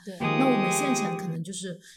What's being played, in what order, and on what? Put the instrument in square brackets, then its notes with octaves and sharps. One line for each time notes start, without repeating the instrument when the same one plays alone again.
[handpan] D#3 F3 A#3 [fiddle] G#3 D#6 [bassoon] G4